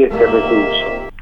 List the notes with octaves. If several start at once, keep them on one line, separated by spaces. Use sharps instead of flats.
F2 C3 D#3 A#3 G4 E5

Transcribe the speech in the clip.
este recurso.